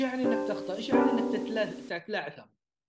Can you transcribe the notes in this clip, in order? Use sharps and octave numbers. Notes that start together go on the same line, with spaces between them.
D4 G4 C5
B3 C#4 D4 G4 A#4 B4